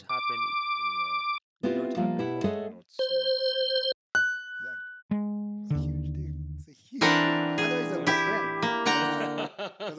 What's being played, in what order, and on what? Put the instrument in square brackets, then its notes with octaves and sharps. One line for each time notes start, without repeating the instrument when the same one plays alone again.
[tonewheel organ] D6
[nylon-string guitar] B3 C4 E4 F4 G4
F3 G3 A#3 F4
B2 E4 G4 F#5
G#3 A3 G#4 A4 C#5 F#5
[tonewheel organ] C5
[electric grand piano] F#6
[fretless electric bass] G#3
D#2 D3
[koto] E3 C4 D4 A4 A#4 F#5
G#4
E4 G4
A#3
D3 F#5 G5 A#5